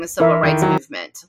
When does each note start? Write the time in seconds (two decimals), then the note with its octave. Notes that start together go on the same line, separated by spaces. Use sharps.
0.19 E3 E4 A#4 E5
0.43 D#3
0.62 F#3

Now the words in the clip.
the civil rights movement.